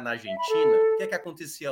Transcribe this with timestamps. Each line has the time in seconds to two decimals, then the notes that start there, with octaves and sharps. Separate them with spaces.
0.27 E5
0.38 B5
0.49 A4